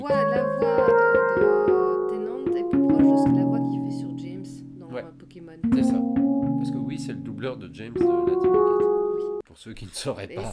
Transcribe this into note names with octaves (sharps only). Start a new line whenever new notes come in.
D#3 G#3 C#5
C5
A#4
C5
A#4
C5
F#4
G#4
F#4
F4
C#4
D#4
C#4
C3 F3 A#3 C#4
A#3
C4
A#3
C4
C#4
C3 D#3 A#3
F#4
F4
F#4
F#4
G#4
G#4